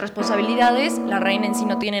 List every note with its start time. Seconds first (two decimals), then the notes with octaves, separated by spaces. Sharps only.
0.20 A#3 B3 C#4 E4 D5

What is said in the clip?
responsabilidades, la reina en sí no tiene